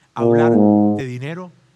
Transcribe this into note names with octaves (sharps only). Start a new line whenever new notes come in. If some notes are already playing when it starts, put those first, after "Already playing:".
A#2
G#2